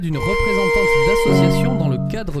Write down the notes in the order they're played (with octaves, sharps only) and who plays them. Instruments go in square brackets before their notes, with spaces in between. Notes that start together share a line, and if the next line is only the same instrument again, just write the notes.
[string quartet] A#4 C6
[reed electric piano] C#3 F#3 E5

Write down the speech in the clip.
d'une représentante d'association dans le cadre